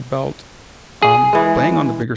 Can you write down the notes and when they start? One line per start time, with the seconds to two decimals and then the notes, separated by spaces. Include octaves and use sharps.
1.02 G#4
1.33 E3 G#3